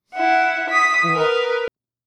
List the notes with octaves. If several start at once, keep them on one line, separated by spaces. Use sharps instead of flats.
E4 F#5
D#6 B6
A#4 B4